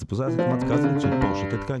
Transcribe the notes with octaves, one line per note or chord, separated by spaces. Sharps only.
E3
F3
B2
C3
D3
C#3
D3
C#3
C3
G2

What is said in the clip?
запознава се камат, казвам, че от Полша. Те така